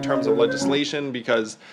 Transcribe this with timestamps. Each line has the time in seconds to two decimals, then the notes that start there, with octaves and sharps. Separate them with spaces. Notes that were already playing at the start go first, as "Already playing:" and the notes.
Already playing: C#3
0.08 D#5
0.24 A4
0.35 A#4
0.47 C5
0.58 C#4
0.62 F#3